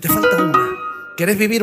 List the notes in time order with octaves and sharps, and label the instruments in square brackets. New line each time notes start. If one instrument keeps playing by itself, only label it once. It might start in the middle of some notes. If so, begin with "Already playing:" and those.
[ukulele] D#4
[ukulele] B4 [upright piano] F6
[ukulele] D#4
[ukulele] F#4 [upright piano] D#6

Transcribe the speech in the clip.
te falta una. ¿Querés vivir